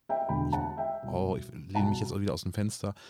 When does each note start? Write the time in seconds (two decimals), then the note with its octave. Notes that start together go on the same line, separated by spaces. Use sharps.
0.09 E5 G5
0.29 E1 D2 D3 G5 B5
0.52 F#5 A5
0.77 E5 G5
1.02 C2 B2
1.75 C2 B2 F#5 A5